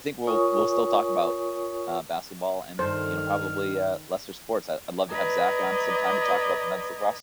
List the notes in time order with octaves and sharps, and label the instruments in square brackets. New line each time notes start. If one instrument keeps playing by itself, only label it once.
[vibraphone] F4 A#4 C#5 G#5 C#6 D#6
[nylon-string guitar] G2 A4 [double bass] D#3 [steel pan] C5 [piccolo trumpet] F6
[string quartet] B4 D5 D#5 A#5 G#6